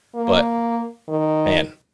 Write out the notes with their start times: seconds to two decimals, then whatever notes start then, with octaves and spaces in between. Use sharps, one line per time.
0.15 A#3
1.08 D#3